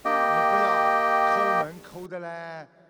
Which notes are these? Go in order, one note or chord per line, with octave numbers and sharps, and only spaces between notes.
A#3 G4 D#5 G5